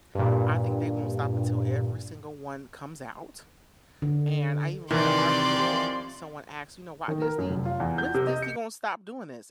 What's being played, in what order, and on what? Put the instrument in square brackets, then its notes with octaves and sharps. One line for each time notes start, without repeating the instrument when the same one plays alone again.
[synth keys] G2 A#2
[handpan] D3
[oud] C3 [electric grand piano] D#3 E3 [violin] D5 C6
[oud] F3
[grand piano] D#3
A#4
F#2
F1
F4
E2
G6
C3
D#5
C#7